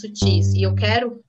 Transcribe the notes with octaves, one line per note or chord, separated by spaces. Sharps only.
G2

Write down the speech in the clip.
sutis, e eu quero